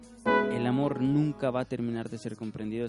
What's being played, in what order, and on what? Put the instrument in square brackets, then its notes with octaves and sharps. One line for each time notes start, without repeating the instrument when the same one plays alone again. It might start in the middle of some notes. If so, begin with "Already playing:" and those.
Already playing: [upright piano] A#3
[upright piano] B2 G#3 C#4 E4 G#4 [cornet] B4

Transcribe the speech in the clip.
el amor nunca va a terminar de ser comprendido.